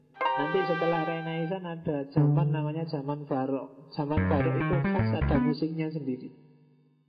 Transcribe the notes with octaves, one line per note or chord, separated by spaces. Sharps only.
G4 C5 G5 A#5
D3
F#2
C3
D#3
C#3
G3
A2
C#2
B3